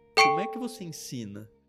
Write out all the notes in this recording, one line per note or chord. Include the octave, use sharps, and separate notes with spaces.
A4 G5 C#6 C7 D7